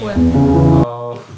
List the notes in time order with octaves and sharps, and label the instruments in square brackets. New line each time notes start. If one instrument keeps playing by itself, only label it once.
[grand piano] E2
C#3
E3